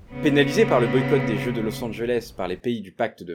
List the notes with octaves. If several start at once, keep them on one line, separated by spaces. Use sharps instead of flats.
C#3 B3